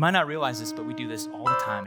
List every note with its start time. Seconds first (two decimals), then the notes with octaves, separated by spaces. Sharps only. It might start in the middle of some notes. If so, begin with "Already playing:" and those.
0.25 D#4
1.46 C5 D5 B5 E6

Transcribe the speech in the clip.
might not realize this, but we do this all the time